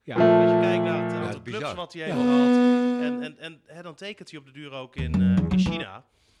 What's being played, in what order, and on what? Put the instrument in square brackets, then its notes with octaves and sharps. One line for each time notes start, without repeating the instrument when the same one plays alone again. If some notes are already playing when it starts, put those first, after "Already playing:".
[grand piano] A#2 F3 A3
[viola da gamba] B3
[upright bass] D#2
F#2
E2
F#3
E3